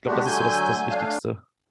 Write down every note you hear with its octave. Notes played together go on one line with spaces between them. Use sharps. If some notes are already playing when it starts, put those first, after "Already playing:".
G#3 D4 F#4 G4
D3 F#3 A3 G#5 G6
A3 D4 F5